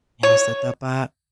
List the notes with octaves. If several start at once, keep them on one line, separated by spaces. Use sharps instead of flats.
C#5